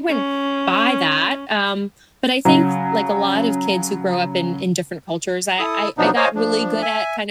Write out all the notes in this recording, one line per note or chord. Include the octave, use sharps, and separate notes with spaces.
C#4
C#3 F#3
E4 A4 D#6
B2 F3 F#3 B3 D4 D#4
C5 C#5 D#5 F5 G#5
F3 D4
E5 G#5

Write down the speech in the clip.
went by that. Um, but I think like a lot of kids who grow up in, in different cultures, I, I, I got really good at kind